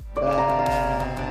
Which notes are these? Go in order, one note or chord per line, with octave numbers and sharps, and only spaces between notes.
D5
F5
A#5
F5
F5